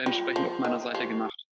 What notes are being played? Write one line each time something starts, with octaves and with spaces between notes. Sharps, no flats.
G3 F4
F3
D#3
F3 G4